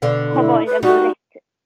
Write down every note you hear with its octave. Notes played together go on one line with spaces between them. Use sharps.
B2 D3 F5
E4
B4
G3 D#4 F#4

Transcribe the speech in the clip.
har varit ändå rätt